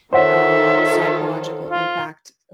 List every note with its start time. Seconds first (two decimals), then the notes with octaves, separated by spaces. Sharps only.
0.13 D#3 F4 A4 C5 C#5 E5 F#5
1.69 F4